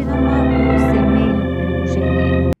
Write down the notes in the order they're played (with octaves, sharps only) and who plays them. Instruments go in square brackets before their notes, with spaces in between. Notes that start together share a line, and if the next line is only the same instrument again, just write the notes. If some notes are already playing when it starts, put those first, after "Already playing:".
Already playing: [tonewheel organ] D2 C3 E3 A3 C4
D5
D#5
F5
E5
D5
D5
E2 C3 F3
D#5